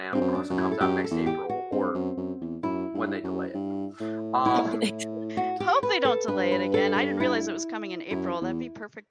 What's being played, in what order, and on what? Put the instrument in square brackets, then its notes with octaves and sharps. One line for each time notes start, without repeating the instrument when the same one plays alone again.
[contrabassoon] G2 [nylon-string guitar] C4
[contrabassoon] F#2
[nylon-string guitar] D4
[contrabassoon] F#2
[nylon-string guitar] E4
A4
[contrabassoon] F#2 [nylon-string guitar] G4
[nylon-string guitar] A4
[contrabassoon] E2
[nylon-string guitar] G4
F#4
[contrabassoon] G2 [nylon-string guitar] C4
[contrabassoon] F#2
F#2
E2
[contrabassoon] F#2 [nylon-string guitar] E4
[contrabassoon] G2
F#2
G2
A2
[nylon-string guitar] E4
F#4
G4
B4
A4
[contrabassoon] G2 [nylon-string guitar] B4
[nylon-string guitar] B4
A4
A4
E4
[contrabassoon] F#2 [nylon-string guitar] E4
[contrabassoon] E2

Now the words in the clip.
Animal Crossing comes out next April or when they delay it. Um, Hope they don't delay it again. I didn't realize it was coming in April. That'd be perfect